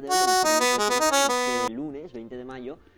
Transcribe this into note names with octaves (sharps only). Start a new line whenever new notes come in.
F#4
F#4
D#4
B3
G#3
B3
D#4
C#4
B3